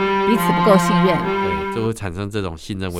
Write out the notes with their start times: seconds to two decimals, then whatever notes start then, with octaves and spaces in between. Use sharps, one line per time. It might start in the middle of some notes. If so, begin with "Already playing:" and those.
Already playing: G3
0.37 F3
1.25 G3